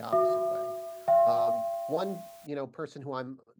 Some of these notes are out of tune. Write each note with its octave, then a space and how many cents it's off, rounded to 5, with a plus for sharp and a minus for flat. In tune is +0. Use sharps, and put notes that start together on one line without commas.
F#4 +0 E5 +25 D6 +40
E5 +45 G5 -10 C6 +35